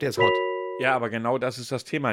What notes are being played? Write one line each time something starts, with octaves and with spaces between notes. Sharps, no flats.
F#4 A#4 C#5 B5 B6 F7